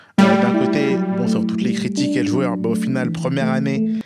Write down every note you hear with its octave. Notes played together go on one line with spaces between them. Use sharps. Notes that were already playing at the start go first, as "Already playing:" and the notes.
G3 A3
E4
F#3
A3
G3
D4
F#3
A3
E3
A3
A3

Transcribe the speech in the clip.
Euh, d'un côté, bon, sur toutes les critiques et le joueur, bah, au final, première année